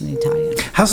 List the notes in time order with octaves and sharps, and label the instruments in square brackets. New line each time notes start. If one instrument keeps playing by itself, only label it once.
[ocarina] A#4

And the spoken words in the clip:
du in Italien. Hast